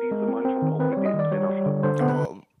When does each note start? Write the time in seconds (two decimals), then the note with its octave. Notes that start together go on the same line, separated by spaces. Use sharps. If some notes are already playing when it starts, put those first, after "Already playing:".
Already playing: A#4
0.11 G#3
0.28 C4
0.45 C4
0.62 D#3
0.79 C4 B4
0.93 G3 C#5
1.05 D#5
1.14 D#3
1.19 D5
1.32 G3 C#5
1.49 G3
1.66 D3
1.83 D3 C5
2.01 B3
2.09 B4